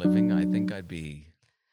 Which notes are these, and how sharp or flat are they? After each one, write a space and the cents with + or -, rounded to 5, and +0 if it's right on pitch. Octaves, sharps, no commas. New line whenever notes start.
F#3 +0 D4 +25